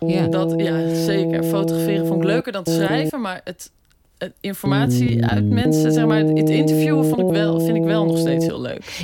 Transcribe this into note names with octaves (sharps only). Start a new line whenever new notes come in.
E3
E3
D#3
C#3
B2
A#2
G#2
D#3
F#3
E3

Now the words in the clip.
Ja. Dat, ja, zeker. Fotograferen vond ik leuker dan het schrijven. Maar het informatie uit mensen, zeg maar, het interviewen vond ik wel, vind ik wel nog steeds heel leuk.